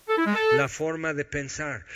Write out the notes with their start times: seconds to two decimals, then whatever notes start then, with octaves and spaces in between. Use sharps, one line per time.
0.09 A4
0.17 E4
0.26 G#3
0.35 A4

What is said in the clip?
la forma de pensar.